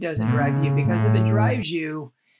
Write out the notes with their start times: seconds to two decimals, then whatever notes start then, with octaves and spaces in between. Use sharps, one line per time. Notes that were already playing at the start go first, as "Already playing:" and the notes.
0.17 A2
0.28 B2
0.39 C#3
0.85 A2